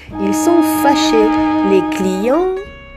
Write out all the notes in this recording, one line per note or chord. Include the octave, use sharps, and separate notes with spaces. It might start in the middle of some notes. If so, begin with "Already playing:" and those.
D#4 G#5